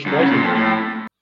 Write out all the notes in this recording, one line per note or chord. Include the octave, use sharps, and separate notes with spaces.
F#2
C#3
A#2
F2
A2